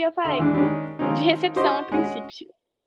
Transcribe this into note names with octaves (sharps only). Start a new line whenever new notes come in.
D3 E5 C6
E2 E3 G#3 D4
D#3 G#3 C#4 D4 G4
D#3 F3 G#3 C4 C#4 D#4
F#4 G4 C5 D#5 C6
G#3 C#4 F#4